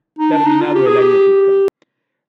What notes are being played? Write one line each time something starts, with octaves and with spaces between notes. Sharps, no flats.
D#4
D4
D#4
F4
G4
G#4
G4